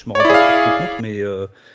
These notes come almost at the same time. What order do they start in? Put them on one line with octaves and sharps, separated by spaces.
C#5 D5 E4 G#4 F5